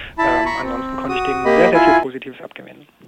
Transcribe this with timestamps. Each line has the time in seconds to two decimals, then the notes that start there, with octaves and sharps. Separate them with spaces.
0.18 E4 A5 B5
0.46 A#5 B5 C#6
0.64 C4
1.09 F#4 D#6
1.45 A#3 G4 D#5 B5
1.74 E4 F4 G#5